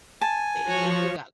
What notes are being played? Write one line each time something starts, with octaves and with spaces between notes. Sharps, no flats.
G#5 A5
F3 F#4 C#5